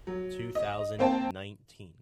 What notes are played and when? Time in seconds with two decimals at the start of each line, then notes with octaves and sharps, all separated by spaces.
0.07 F#3
0.55 D#5
0.99 A#3 C4 C5 G5 A5